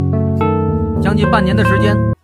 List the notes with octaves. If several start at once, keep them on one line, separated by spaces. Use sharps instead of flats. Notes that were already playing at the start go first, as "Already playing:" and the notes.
Already playing: F#2 C#3 F#4
A3
D#3 A4
D#2
D#2
F#3 C5
A2
C5
A2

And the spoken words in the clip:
将近半年的时间，